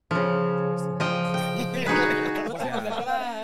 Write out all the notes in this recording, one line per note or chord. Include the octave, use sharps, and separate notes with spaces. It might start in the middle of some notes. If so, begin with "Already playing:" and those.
C#3 F3
F3 D#5 G5
G5
D#4 F#4 G#4 B4